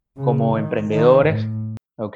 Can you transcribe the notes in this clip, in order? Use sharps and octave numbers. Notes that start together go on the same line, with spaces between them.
C#3
D#3
D#3
A2